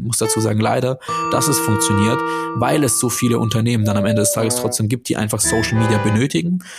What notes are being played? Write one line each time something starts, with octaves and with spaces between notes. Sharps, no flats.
A4
E3 A#4 D6
D5
B2
D#2 F3 E4 G#6 A6
G4 G#4 B4 C5 D5